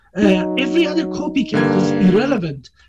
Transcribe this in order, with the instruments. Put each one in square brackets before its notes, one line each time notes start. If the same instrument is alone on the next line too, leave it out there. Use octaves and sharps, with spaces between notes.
[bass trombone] F#3 [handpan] D#4
[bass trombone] G2 [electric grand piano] D3 A#3 G#6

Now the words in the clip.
Uh, every other copycat is irrelevant